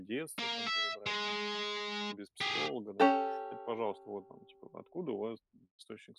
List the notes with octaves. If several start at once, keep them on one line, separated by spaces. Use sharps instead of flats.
A#3
E5
G#3
G4 G#4
C#4 G4 A4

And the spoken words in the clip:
детство, там перебрать, там, без психолога, да. Это, пожалуйста, вот вам, типа, откуда у вас источник